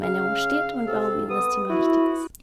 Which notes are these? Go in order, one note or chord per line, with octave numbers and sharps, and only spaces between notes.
C#3 F5
C3 A4
B3 D#6
E4 F#4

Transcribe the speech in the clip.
Ernährung steht und warum ihnen das Thema wichtig ist.